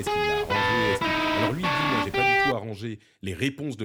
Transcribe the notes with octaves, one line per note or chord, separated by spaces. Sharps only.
G#4
B4 A5
D#4 E4
D4 C#5
G4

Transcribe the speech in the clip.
Est-ce qu'il l'a arrangé? Est-ce qu'il Alors lui, il dit moi, j'ai pas du tout arrangé les réponses de